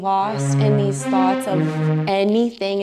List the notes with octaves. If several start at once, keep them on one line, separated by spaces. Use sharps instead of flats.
C#3
C4
D#3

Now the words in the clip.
lost in these thoughts of anything